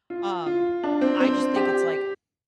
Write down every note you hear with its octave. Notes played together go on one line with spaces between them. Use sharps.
F4
F4
D4
C4
C4
G4